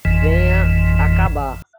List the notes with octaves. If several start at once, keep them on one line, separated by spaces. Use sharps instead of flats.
G#1 F2 E3